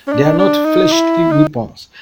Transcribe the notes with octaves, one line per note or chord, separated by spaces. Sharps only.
C#4
D4
D4
D#4
E4
D#4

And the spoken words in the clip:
They are not fleshly weapons.